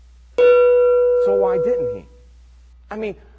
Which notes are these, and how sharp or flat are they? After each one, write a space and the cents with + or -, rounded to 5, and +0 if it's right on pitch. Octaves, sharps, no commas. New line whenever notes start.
B4 -10